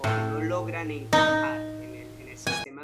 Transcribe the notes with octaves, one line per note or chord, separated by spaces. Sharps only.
A2
D#4
G#5